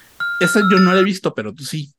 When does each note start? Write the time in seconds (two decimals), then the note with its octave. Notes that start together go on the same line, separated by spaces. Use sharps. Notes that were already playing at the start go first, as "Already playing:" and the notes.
0.20 F6
0.43 F6
0.62 E6
0.77 A6